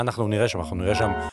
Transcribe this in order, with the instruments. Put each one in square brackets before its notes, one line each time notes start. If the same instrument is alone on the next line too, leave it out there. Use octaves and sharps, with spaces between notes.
[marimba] C#5 D#5
D#2 A#3 F5
[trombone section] F#3 A3 [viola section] G#4 A#5 C6 [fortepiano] F#5